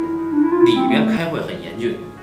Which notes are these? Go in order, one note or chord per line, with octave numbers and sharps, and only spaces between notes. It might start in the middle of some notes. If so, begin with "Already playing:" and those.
Already playing: E4
D4
E4
F4
E4
C4
A3